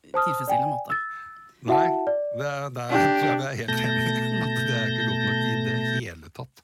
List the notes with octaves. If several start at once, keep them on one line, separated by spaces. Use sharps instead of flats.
C5 A5 D#6 F6
D5 G5 G#5
E6 A6
E4 F#4 E5 F#5 A5
D5
D4 G4
B2 A3 A5 G6 A#6